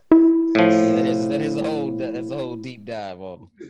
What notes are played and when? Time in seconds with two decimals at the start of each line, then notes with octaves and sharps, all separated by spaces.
0.11 E4
0.55 A2 F3